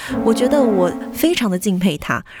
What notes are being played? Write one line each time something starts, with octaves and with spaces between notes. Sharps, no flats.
A3 A#3 C4 C#4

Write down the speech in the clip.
我觉得我非常的敬佩她，